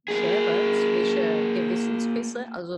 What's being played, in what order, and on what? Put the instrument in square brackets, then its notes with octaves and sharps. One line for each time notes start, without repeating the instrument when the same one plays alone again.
[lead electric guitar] A#3 G#4